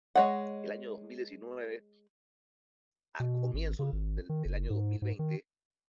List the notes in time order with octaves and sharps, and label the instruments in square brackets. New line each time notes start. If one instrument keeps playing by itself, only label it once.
[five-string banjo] G#3 C#5 D#5 F#5
[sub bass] B2
G#1
C#3
G#1
D#3
F#1
G#2
G#2
D#3